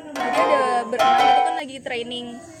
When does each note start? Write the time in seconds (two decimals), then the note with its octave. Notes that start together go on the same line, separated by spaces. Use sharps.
0.16 C3 F#4
0.33 F4 G#4 A#4 C5
0.99 F4 F#4 E5 G5
1.18 A4 B4 F#5 G5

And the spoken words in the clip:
jadi ada berenam itu kan lagi training